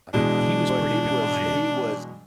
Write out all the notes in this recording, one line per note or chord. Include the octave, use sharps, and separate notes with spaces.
B2 E3 G#3 D4